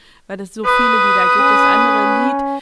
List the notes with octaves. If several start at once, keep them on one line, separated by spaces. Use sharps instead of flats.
B4 D#6
C#4